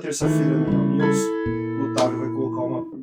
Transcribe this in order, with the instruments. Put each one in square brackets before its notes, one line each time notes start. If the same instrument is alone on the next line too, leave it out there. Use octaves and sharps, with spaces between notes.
[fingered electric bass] D#3 [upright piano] E3 A3
[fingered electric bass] C#3 G3 [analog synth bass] E4
[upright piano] A4 B5 G#6
[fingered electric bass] A#2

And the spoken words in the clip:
terça-feira no Neo News. o Otávio vai colocar uma